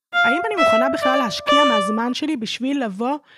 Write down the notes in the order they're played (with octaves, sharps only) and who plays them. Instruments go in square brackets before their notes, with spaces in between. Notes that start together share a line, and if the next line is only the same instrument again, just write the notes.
[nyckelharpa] F5
E5
D5
D5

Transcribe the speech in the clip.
האם אני מוכנה בכלל להשקיע מהזמן שלי בשביל לבוא